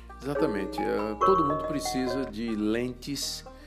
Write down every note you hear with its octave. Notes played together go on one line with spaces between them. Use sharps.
D#4 G#4 C#5
G#5
B5
F#4 A#4 C#5 C#6
C#6
D#5
D#5
F#5
F#4 C#5 D#5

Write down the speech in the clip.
Exatamente. É, todo mundo precisa de lentes